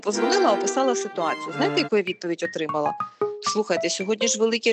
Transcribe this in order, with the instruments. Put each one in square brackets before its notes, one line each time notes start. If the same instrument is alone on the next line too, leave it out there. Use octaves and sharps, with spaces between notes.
[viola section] B3 E4 F4 G4 A#4 G5
G4
D#3 C6
D3 F5
[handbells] D7
A#6
C#6
G#5
D#6
G#4
D6
E5
D7
C5